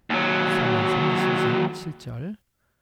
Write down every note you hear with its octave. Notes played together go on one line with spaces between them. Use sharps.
D#2 F#3